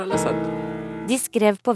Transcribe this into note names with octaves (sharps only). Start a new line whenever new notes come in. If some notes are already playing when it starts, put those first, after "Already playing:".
C2 E3 A3 D#4 A#4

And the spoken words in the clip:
al-Assad. De skrev på